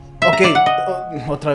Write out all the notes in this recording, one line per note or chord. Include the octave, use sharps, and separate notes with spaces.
E5
A#5
D5
F#5
D#5